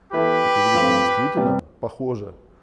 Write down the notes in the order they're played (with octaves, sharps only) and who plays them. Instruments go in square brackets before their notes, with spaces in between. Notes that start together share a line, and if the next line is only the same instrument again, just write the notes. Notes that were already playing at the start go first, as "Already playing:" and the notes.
[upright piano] E3 B3 E4 A4 [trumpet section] G4 B4
[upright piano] G2 F3 A3 C4
C3 G3 B3